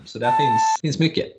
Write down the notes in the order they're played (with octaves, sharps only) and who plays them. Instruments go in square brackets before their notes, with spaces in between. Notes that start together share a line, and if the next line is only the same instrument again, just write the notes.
[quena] A5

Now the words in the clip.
Så där finns, finns mycket.